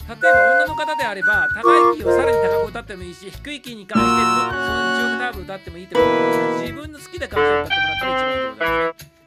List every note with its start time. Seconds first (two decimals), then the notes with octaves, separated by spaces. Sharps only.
0.23 C5 F5 F#6
0.67 A#5
1.23 F#6
1.63 F4 A#4 C#6 D6
2.05 F4 A#4 C5 D#5
2.22 A#4 D#5
3.95 A#2 F4 F#4 A#4 E6
4.52 C#4 F#4 F#6
5.95 B2 E3 A#3 E4 B4
7.36 D3
7.70 G5
8.02 C4
8.61 E3